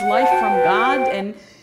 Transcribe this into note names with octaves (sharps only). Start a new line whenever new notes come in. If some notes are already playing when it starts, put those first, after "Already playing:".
Already playing: F#5
C5
A5
F#4 G5
B4
F#4
C5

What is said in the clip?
life from God. And